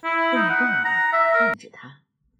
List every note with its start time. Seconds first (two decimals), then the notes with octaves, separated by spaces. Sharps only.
0.04 E4
0.35 D#4
0.50 F#5
0.85 A#5
1.13 E5
1.34 A#4